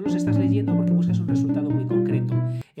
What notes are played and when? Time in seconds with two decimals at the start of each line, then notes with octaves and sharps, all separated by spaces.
0.06 F3 D4
0.27 A2 D4
0.36 C#4
0.47 A2
0.68 F3 D4
0.87 F3
1.08 A2
1.28 B2 C#4
1.49 G3 D4
1.70 B2 D#4
1.90 G3 F4
2.10 B2 D#4
2.32 B2 E4